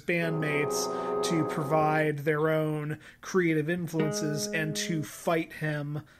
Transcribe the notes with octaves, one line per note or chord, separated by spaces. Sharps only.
E2 C3 F#3 G#4
G#3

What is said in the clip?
bandmates to provide their own creative influences and to fight him